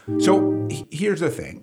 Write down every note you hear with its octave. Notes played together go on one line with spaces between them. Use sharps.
A2 D#4 G4
F3
F3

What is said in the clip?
so here's the thing.